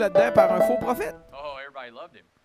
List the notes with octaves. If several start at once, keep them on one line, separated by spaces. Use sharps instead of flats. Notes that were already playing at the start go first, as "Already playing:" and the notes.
Already playing: D4
E3 D5
E5
A3
E5
E3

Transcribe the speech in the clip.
là-dedans par un faux prophète. Oh, everybody loved him.